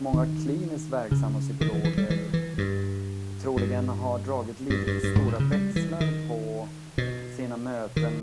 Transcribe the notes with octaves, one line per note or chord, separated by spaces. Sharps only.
D#3
C#3
D#3
E3
E3
G3
E3
E3
G2
G2
G2
G2
G2
G#2
A#2
C#3
G3
E3
D#3
B2
D#3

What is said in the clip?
många kliniskt verksamma psykologer troligen har dragit lite för stora växlar på sina möten